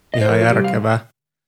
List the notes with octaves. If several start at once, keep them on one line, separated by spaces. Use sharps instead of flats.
D#5
C5
F2 A#4
F4
C3 G3 G4
F5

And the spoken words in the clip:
ihan järkevää.